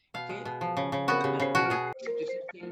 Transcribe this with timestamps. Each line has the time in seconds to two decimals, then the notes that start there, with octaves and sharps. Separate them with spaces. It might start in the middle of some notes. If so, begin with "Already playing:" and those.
0.14 B2 F5
0.29 G#3
0.45 B2
0.61 F3
0.77 C#3
0.92 C#3
1.08 B3 F#4
1.24 C#3
1.40 C#3
1.55 B2 F#4
1.70 B2 G#4